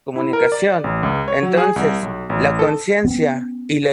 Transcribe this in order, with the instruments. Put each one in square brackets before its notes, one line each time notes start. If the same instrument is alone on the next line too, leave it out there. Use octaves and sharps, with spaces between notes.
[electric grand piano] E4
A#4
D5
A1
C#2
C#5
F#3
G#4
C2
B1
A1
A4
[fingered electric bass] B3 C#4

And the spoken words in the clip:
comunicación. Entonces, la conciencia y la